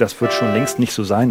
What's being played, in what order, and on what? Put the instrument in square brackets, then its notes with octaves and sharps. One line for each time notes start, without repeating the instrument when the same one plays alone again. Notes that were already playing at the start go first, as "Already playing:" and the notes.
[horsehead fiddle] F4 G4 [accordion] D5 [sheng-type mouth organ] E5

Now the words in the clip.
Das wird schon längst nicht so sein.